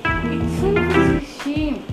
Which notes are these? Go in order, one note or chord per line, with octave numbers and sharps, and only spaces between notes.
E2 E4
E3 A#3
E2
E3 A#3
E2 F4
C3 E3 G3 C4 E4 G4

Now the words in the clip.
itself is a shame.